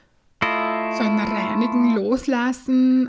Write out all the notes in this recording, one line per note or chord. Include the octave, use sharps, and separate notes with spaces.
A3 E4 F4 D#5